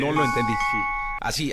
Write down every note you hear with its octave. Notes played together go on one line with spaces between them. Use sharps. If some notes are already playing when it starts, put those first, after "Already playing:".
G#5 C#6 F#6 C#7
B6
C#6 C#7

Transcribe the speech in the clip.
no lo entendí. Sí. Así,